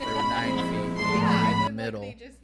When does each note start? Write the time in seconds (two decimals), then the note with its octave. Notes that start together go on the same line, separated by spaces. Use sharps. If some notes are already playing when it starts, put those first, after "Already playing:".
Already playing: B2 G#3 C#4 E4 B5
0.39 A#2 F3 G#3 C4 E4
0.96 A2 F3 G#3 B3 D4 C6
1.24 B5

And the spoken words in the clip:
if they were nine feet and Yeah, meet in and the middle, like they just